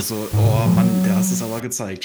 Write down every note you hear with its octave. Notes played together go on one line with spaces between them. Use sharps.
G#2
C3
A#2
F3
F#3